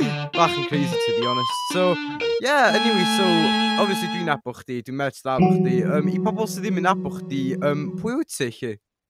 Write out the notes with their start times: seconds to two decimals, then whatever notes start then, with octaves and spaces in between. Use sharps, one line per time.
0.02 D3
0.35 F4
0.73 F3
0.92 A#4
1.23 C6
1.50 B5
1.70 D4
2.21 A#4
2.68 A3 G#5
5.39 E3 F#3 G3 F#4